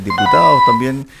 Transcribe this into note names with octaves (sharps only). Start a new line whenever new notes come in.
C6
F#5
B5